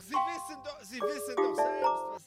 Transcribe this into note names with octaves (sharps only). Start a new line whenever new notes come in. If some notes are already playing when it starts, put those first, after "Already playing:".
F5 G5 C6 C#6
G#4 D5 D6
D#4 F4 G4 F5 D6 D#6
A4 D5 E5 A5
C5 A#5 D6